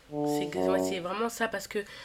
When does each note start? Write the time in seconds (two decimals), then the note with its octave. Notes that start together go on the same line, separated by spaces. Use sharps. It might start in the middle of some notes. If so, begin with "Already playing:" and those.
0.11 D3
0.55 F#2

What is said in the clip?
C'est vraiment ça parce que,